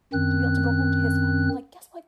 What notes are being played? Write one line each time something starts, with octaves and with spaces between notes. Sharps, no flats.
F#2 D#3 C4 F#6